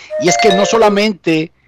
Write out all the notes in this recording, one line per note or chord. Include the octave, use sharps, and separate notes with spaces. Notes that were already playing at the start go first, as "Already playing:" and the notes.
D#5
D5 F5
F5
A#4 D5
C5
G#4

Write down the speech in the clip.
Y es que no solamente